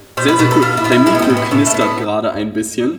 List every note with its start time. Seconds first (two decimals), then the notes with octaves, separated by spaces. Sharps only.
0.17 B2 C5
0.28 B4
0.39 B2 B4
0.51 A4
0.62 B2 F4
0.77 E4
0.84 B2 F4
0.92 E4
1.06 G#3 E4
1.15 B3
1.22 C4
1.30 A2
1.37 B3
1.51 A2 A3
1.66 A3
1.74 A2
1.81 B3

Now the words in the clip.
Sehr, sehr cool. Dein Mikro knistert gerade ein bisschen.